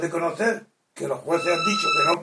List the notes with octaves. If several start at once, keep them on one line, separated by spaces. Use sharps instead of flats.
E6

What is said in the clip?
de conocer que los jueces han dicho que no